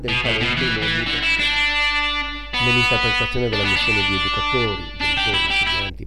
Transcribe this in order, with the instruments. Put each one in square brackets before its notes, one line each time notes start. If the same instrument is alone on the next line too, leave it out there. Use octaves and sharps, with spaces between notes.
[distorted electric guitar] B2
A2
B2
E3
E3
D3
E4
D4
B3
D4
B3
D4
D4
G4
E4
G4
E4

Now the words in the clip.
del talento in ogni persona. Nell'interpretazione della missione di educatori, genitori, insegnanti,